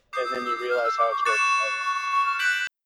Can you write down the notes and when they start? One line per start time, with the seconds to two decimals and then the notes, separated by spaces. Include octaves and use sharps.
0.13 D6 D#6 G6 C7
0.24 E6
0.34 D#6
0.46 E6
0.57 D#6
0.70 F6
0.83 E6
0.97 D6
1.11 C#6
1.21 D6
1.25 C#6 F#6 A6 C#7 E7
1.82 C#6
1.96 C#6
2.11 C#6
2.25 F6
2.39 F#6 G6 B6 D7 F#7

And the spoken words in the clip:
and then you realize how it's working later on.